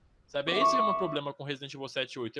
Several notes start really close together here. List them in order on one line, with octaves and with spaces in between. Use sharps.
D6 F#5 E5 C#6